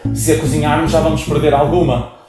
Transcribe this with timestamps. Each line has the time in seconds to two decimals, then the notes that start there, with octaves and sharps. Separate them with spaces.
0.05 B1 A2 C#4
0.46 B1 C4
0.49 A2
0.57 A#3
0.66 B3
0.86 C2 A#2 G#3
0.97 G3
1.08 G#3
1.27 C2 A#2 F3
1.67 B1 A2 E3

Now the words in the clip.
Se a cozinharmos, já vamos perder alguma.